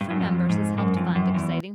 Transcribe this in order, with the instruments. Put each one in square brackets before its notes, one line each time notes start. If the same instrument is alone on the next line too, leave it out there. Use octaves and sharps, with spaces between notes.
[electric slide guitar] G2
F#2
F2
G#2
F#2
F2
F#2
E2